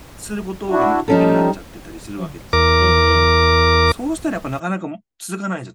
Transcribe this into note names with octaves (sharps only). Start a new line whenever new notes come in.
D4 E4 F#4
F3 G3 C#4 D#4 A4
E2 A#4 D6